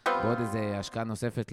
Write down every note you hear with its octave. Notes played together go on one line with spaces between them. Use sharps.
G3 B3 C4 F4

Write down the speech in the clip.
בעוד איזה השקעה נוספת